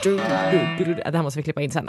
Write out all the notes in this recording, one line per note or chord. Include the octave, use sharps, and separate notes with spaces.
A2
F#2
E3